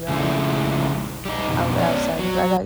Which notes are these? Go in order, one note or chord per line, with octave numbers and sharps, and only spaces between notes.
C#3 F3 G#3 A3 E4
G3 D#4
F2 B2 D#3
B3 C#5 D5
F#3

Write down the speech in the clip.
y'all on the outside because I got